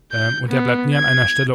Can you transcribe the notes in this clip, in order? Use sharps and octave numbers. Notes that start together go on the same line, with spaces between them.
G6
B3
G#6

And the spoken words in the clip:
Ähm, und der bleibt nie an einer Stelle.